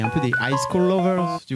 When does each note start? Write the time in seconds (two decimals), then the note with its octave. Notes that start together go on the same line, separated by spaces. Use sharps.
0.04 F#4 B4 G#5
0.33 F#6
0.52 C#5 A5 B5 C6
0.69 B4 D5
0.99 F5
1.18 E3 F5 C6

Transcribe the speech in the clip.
un peu des high school lovers, tu